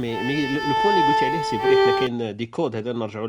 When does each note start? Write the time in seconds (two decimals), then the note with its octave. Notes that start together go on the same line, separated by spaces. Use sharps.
0.11 A4
1.60 G4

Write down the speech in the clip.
mais mais le point اللي قلتي عليه c'est vrai حنا كاين des codes هذا نرجعوا